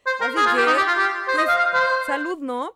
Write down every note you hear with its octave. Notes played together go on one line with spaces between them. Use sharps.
C5
A#4
G#4
F4
G4
D#4
G4
F4
G4
C5
D#5
F5
F5
C5